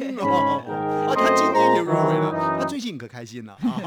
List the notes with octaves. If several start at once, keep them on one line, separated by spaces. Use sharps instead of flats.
G#2 C#4 B5
G#2 D#3 G#4 A#4 G5
F#2 A3 C4 C5 D#5 C6
A#2 G#3 C5 A#5
D#3 E3 F#3
F#2 E3 D#4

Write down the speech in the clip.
哦， 啊，他今年也入围了，他最近可开心了